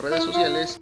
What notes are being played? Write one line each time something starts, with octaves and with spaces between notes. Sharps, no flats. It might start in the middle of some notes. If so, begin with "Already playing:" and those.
E4
F4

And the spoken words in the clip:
redes sociales